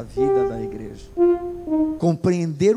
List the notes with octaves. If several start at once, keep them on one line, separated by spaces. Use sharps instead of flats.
G4
F4
D#4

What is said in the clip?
a vida da igreja. Compreender